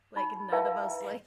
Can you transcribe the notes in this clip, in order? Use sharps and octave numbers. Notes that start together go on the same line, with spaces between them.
D#4 B5
E4 B4 E5 F5 G5 A5